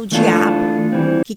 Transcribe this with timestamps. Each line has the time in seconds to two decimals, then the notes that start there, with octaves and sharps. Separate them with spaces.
0.11 E3 A3 D4 F4 A4
0.92 E3 G3 C4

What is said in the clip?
é o diabo que